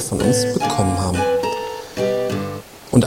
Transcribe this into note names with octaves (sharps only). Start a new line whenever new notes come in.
A2 B3
D3 A#3 F5 G#5
C4 B4 D5 G#5
A4 A#5
B2 G3 G4
G2 D3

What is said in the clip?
von uns, bekommen haben. Und